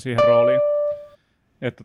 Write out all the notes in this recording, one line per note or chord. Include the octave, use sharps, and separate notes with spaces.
D5